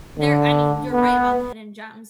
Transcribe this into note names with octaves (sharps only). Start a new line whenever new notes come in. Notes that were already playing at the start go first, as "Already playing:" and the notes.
D3
B3